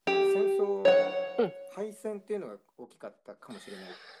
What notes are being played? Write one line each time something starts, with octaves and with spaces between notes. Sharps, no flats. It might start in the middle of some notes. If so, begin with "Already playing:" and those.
G4
C#5 F#5